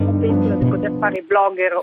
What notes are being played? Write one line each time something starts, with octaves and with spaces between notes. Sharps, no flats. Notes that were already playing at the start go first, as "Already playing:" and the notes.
Already playing: G2 D3 G3 B3 D#4
F3 B3 D4
B2